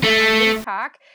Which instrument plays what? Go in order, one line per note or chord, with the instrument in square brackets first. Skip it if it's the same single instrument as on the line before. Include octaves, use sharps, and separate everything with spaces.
[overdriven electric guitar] A3